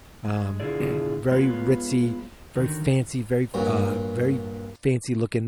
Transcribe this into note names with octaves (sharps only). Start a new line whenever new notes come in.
G#3
B2 D3 E4 F4 G#4 D5
G#3 B3 F4 B4 C#5
D3 D#3 F#3
G2 A#2 F#3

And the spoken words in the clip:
um, very ritzy, very fancy, very uh, very fancy looking.